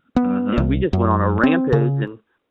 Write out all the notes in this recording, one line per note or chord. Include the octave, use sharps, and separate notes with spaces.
B3
C2
F#2
C4
C#3